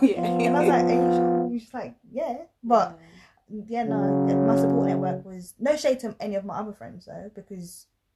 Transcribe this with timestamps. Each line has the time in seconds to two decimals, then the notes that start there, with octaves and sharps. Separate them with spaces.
0.16 F3 B3 F4
3.85 C#3 F#3 C#4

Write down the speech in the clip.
yeah. And I was like, are you sure? And he's just like, yeah, but. yeah, no, my support network was no shade to any of my other friends though, because